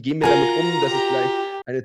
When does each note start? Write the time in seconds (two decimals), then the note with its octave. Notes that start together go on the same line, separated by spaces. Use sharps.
0.23 F4 F#4 A#4 G#5 A#5
0.89 G4